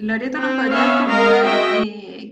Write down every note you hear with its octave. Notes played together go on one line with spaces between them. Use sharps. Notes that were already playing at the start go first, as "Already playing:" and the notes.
C4
B3 C#4 E5 F5
G#3 A#4 D#5 F5
G#3 F#4 D#5 E5 G5